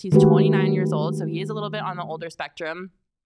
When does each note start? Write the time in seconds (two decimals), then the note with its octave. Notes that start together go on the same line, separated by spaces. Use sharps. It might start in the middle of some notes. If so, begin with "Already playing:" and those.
0.12 D#3 G#3 A3 F#4 G4 B4